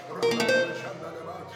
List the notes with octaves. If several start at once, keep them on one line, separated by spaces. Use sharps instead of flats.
A#4
A#3
A3
C5